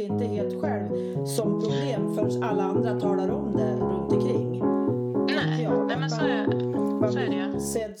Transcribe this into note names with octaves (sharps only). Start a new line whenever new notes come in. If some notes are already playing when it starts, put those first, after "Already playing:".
G#2
F#3 B3
G#2
F#3 B3
C#3
E3 G#3
C#3
E3 G#3
B2
F#3 C#4 G#4
B2
F#3 C#4 G#4
C#2
B2 G#3
C#2
B2 G#3
B2
G#3 C#4 F#4
B2
G#3 C#4 F#4
D#3
G#3 C#4 G#4 B4
D#3
G#3 C#4 G#4 B4
B2
G#3 C#4
B2
G#3 C#4
C#2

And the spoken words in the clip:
inte helt själv som problem förrän alla andra talar om det runt omkring. Nej, jag. Nej, att man, är, man blir sedd